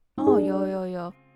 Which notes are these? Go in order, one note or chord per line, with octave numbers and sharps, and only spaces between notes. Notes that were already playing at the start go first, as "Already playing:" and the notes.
D#4
G#4
D4